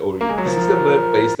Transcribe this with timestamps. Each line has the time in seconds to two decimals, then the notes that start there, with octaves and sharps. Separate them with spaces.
0.21 A#3
0.29 G#3
0.38 F#3
0.45 F3 A#4